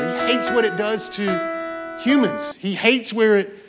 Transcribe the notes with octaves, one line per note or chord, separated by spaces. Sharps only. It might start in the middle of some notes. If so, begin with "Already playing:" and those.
Already playing: B3 E4
E4
F#4
E4
D4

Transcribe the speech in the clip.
He hates what it does to humans, he hates where it